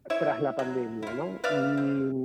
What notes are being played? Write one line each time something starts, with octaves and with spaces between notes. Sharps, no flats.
E4 C#5 E5
F#3
E4 F4
B4 D5 E5 F5
C4